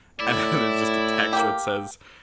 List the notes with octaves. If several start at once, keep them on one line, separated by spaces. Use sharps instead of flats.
A2 E4 D5
A#3 G4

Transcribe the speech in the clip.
and then there's just a text that says